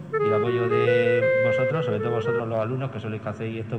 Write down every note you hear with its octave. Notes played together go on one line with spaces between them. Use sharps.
A4
G#4
F#4
G#4
B4
B4
C5
B4
A4
A#4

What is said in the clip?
y el apoyo de vosotros, sobre todo vosotros los alumnos que sois que hacéis esto